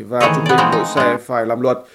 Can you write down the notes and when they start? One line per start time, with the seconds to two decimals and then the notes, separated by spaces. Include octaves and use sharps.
0.20 D#3 E3 A3 G#4 C#5 D#5
0.46 B3 D5
0.58 E3 F3 G#3 A3 C4 D#4
0.72 D#4
0.97 G#3 D4